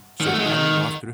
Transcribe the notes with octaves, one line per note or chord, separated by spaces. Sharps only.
D#3
F#4
A3
G#3
D#3